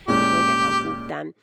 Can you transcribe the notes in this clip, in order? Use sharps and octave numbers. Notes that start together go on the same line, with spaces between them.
A#2 G#3 C#4 G4